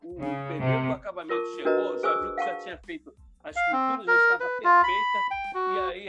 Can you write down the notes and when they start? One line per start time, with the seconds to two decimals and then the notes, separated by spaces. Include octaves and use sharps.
0.21 C#3
0.61 C3
1.29 F4 A#4 A5 C#6 D6
1.65 D4 F#4 A#4 B4 D#5 A#5
2.03 G#4 C5 G#5 C#6 D#6 E6
2.38 F5 F#5 A5 C#6
3.56 F5
3.72 C4
4.07 A#4
4.40 B4
4.64 F4
4.84 B5
5.31 G5
5.54 F#4